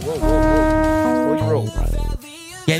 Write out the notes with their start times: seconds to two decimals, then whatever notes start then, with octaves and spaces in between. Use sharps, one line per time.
0.22 D1 D#4
1.05 B3
1.41 A2
1.76 E1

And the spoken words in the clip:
whoa, whoa, whoa. Slow your roll, bro. Yeah,